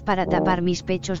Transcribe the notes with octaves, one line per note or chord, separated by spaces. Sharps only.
D#2 D#3 F#3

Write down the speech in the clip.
para tapar mis pechos